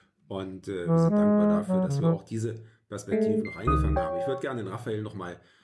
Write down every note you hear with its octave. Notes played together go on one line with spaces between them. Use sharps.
E3
G#3
F#3
C#3
E3
G#3 A3
C7
C#2 D#3 D#6
C#5 G5